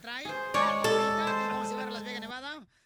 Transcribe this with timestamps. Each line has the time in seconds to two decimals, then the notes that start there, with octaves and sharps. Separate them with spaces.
0.25 G#4 C5
0.54 G#3 C#5 D5
0.84 A4
1.27 C5